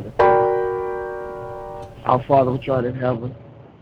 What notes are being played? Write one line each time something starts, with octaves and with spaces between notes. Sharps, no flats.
F#4 A#4 D5 G5 B5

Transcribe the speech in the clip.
this morning. Our Father which art in heaven,